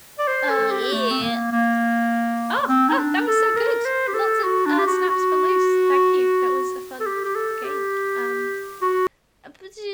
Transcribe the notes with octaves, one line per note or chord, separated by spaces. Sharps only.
D5
C5
A4
G4
A3
C4
A#3
A#3
C4
D#4
D4
A4
A#4
C5
G4
A4
F#4
D4
G4
F#4
F#4
A4
G4
G4
A4
G4
F#4